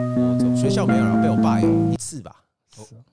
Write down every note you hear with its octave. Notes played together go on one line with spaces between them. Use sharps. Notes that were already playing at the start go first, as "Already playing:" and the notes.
Already playing: B2 D#5
B2
B2
G3
A2 F5
A2
A2
E3